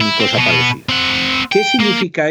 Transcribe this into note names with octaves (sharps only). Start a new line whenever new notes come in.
E4
C4
B2 B3
C4 F#5
G5
A#3